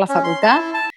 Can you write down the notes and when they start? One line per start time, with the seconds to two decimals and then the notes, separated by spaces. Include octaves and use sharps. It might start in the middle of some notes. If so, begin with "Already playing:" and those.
0.09 C#4
0.24 C6
0.43 A5
0.58 E4
0.74 A5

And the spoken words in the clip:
la facultad,